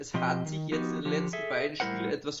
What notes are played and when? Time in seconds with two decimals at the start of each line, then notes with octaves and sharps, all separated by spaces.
0.14 B2 F3 C4 G4 D#5
0.46 D#3
0.72 F3 B3 D#4 F#4 G4
1.05 D3 F3 G4
1.33 G#4 A4 E5
1.80 A2 G3 E4 A#4 C5 F#5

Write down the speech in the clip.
es hat sich jetzt in den letzten beiden Spielen etwas